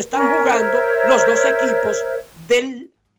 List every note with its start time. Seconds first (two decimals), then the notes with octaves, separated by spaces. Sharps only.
0.12 C#4 A#4
0.50 A#4 C5 C#5 E5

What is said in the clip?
están jugando los dos equipos del,